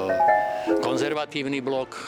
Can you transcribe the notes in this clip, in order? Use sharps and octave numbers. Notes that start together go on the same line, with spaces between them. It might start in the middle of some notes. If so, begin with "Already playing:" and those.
Already playing: F#4 C5
C#5 E5
G#5
D#5 F#5
E4 G#4 C5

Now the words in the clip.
konzervatívny blok